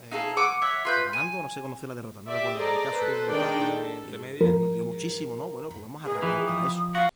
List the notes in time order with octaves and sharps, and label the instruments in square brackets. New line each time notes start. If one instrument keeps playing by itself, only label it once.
[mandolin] D#4 F4 G#4 A4
F#5 G#5 D6 E6
C#5 E5 F#5
F4 B4 G6
G#5
[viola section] G4 D5 E5
G#4 A4 C5 D5 D#5 A#5
A4 B4 C5
D#3 G#3 D4 D#4 D5 G5
A4
[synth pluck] F3 [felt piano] A#4
[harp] A#3 B4 D#5 [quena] G#4
[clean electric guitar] E3 [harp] F3 G4
[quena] D#6
[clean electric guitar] F#4 [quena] F5